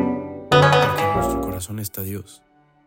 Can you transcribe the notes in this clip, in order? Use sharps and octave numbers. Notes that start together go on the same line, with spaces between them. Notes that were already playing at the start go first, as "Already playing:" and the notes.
Already playing: F#2 C#3 F#3 G3 B3 D4
G1 F#2 D3 F#3 B3
C#4
B3
G3
E3
A#1 A#2 G3 A#3 C#4